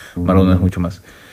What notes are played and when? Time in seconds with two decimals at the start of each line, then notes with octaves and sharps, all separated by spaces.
0.16 F2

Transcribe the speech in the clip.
Maradona es mucho más.